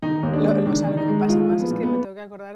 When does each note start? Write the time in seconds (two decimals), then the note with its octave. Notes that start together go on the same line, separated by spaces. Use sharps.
0.02 D#3 D#4
0.23 D#2
0.33 D4
0.45 G#3
0.66 D#3 D4
0.86 D#3
0.97 D#4
1.08 G#3
1.29 G#3 F4
1.50 F3
1.60 B3
1.70 A#2
1.83 B3